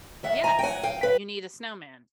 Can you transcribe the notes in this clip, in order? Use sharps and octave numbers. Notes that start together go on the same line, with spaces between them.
D#3 E5 F#5
G#5 A#5
G5
F#3 F#5 G#5
F5 G5
B4